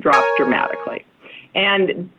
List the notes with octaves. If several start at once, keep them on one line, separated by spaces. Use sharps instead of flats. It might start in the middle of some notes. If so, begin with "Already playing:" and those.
A#4 C#5 G#5